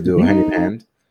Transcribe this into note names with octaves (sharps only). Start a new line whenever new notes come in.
D#4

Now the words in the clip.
do mm-hmm. hand in hand.